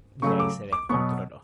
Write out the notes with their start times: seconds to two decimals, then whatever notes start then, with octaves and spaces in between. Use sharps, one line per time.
0.22 C#3 F#3 A3 C#6
0.40 D6
0.73 D6
0.89 B2 F#3 B3 C#6